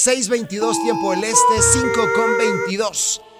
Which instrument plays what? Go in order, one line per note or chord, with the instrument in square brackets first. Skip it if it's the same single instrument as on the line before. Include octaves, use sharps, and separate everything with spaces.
[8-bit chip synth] E4 G#5 A5
[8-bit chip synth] A#4 B4 [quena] B5
[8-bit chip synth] D#2 A2 [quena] A#4
[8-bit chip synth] G4 C7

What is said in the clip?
6:22 tiempo del este, 5 con 22